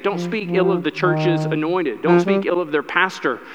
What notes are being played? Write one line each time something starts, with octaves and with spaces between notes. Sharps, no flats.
F3
F3
D#3
F3
G3